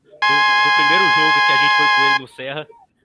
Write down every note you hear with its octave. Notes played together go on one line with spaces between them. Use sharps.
G#5 C6